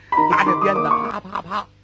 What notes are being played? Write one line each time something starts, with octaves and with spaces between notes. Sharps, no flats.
B5
D#3 A#5
C6
D#3 D6
D#6
A#3 D6
C#6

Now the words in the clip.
拿着鞭子啪啪啪